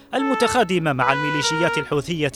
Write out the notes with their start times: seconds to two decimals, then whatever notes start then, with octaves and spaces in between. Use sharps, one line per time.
0.19 A4
1.01 B4
1.43 A#4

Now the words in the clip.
المتخادمة مع الميليشيات الحوثية